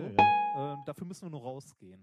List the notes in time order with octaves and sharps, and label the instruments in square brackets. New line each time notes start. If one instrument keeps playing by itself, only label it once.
[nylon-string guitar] G#5